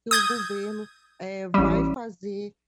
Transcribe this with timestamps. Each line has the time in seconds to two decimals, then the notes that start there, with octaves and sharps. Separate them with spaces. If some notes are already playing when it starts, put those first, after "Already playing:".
0.11 D#6 G6 G#6
1.54 A1 G3